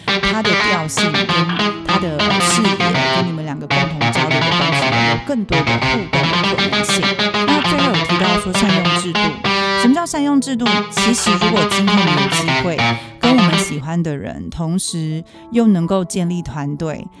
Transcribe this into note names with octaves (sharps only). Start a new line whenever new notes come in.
G3
G3
G#3
G3
G#3
G#3
G3
F3
G#3
F3
G#3
G3
F3
F3
G3
F3
C3
C#3
A#2
C3
C3
E3
F3
E3
C#3
C3
A#2
C#3
A#2
C3
C#3
E3
F3
G3
G3
G#3
G3
G3
G#3
G#3
G3
F3
F3
E3
F3
G#3
G3
E3
F3
G#3
G3
G#3
G3
F3
F3
G#3
G3
G#3
G3
F3
G3
E3
C3
A#2
E3
F3
G3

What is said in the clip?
他的调性跟他的呃视野，跟你们两个共同交流的东西，有没有更多的互动的可能性？那最后有提到说善用制度，什么叫善用制度？其实如果今天我们有机会跟我们喜欢的人，同时又能够建立团队，